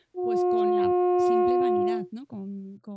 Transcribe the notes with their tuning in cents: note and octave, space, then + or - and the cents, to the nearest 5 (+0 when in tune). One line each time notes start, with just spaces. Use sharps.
F4 +45